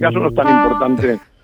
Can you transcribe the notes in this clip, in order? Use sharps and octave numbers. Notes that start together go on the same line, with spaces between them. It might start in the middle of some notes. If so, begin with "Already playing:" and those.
Already playing: A#2
D4